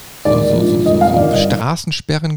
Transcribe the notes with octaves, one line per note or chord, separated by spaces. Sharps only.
D#2 D#3 G#3 D5
A#1 G#2 F3
G1 F2 D#3 D#5
F5
G1 G2 D#3 D5
D#5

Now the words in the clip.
so, so, so, so, so Straßensperren,